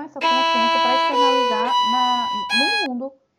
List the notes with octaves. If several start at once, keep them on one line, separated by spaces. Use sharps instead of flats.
E4
B4
B5
G#5